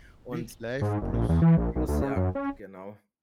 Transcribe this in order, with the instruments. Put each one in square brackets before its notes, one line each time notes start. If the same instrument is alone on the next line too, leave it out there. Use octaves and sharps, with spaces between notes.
[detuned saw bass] G#2
F#1
A#1
E2
E3
A#1
B1
D2
C#3
F#2
C#4